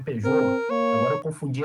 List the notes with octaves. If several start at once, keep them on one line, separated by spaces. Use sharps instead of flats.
C4 A#4
A#3 C#5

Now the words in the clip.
Peugeot, agora eu confundi